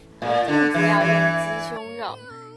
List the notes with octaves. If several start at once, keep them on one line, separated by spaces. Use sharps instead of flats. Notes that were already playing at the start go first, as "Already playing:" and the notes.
A#2
D3
E3
E3